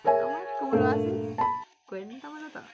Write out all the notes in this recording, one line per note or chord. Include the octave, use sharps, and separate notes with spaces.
G#4 A#4 C#5 E5 G#5
G2 A#2 A3 A#3
A5 B5